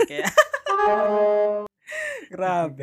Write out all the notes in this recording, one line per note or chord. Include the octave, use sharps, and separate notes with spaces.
G4
G#4
G#3
A3
G#3